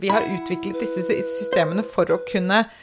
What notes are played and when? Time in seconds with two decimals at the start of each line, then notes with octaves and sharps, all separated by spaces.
0.10 E4 F#5 B5
0.73 B4
1.53 C5
2.09 B4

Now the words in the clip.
vi har utviklet disse systemene for å kunne